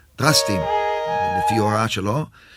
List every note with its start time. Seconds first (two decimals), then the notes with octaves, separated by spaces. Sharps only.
0.25 A#4 C#5 D#5
0.65 G#4
1.09 G#5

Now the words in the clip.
דרסטיים, לפי הוראה שלו,